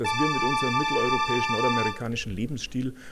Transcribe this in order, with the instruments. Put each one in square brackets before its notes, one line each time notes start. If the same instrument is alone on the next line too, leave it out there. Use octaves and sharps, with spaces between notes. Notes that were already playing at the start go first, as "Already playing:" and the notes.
[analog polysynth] A5 D6